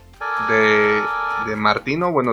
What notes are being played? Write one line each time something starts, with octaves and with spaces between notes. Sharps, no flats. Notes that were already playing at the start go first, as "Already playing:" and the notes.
A4 A#4 D5 G#5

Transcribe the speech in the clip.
de, de Martino, bueno,